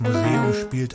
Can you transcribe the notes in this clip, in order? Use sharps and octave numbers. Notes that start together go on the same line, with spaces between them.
B3
E4
D#3
A#3
G#3